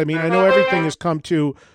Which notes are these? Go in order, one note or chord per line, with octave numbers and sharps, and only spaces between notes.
E3
A#3
A2 C4 C5
G3 C4